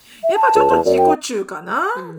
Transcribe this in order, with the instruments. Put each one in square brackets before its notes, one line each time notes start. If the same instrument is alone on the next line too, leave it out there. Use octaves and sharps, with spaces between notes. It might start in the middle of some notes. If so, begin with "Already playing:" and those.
[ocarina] E5
A5
[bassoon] C#2
E2
[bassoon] F#2 [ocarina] D5
[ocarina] G5